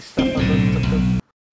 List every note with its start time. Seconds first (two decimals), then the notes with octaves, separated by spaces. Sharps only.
0.19 C4
0.37 B1 A2 D3
0.83 B1